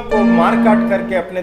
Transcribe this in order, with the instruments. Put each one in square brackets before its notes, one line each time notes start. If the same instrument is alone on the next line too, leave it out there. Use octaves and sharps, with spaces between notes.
[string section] E3 A#3 [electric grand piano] D5